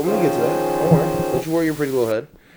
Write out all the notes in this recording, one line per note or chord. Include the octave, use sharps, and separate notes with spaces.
D#3 F3 C#4 F4 G#4 C5